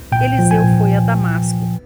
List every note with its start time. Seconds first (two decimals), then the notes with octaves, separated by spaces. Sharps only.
0.12 A#2 G5
0.39 F3
0.51 G#5
0.64 A#2